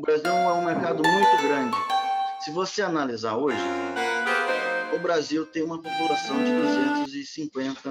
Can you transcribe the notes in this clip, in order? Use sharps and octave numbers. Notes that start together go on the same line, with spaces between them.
F5
A5
B4
A4
C#6
G5
F#2 C4 F4
A#3 B4 F#5
B3 G4 G#4 B4 C5 F5
F#3 A#3 D#4 C5
G5
A3 B3
D4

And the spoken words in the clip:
Brasil é um mercado muito grande. Se você analisar hoje, o Brasil tem uma população de 250